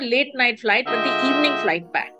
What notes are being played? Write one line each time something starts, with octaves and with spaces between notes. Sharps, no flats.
D3 G#3 F4 D#5 E5 G5